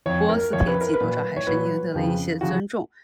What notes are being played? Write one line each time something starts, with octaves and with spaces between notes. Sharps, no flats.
F2 F3 C#5
A#4
F2 F3 C#5
B4
A#4
B4
A#2 F#3
C#5
A#2 F#3 B4
F2 C#3 F3
C#3 F3 F#4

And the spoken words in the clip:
波斯铁骑多少还是赢得了一些尊重。